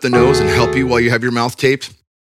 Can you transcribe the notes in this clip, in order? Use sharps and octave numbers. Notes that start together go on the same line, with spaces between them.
D#2 A3 F#4 G#4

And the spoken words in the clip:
the nose and help you while you have your mouth taped.